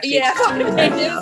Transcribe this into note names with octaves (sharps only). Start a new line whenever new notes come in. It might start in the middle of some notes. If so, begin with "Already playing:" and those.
C6
G#5 A#5 B5 F6 A#6
C2 C4 G#6
F#1 B3 E4 A4 A#4
F#3 G#3 A3 C4 D4
C#4 E4 F4 A4 C#5 E5